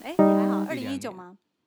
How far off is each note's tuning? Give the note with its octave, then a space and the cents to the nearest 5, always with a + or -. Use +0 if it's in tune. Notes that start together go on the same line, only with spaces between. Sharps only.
G3 +0 D#4 +0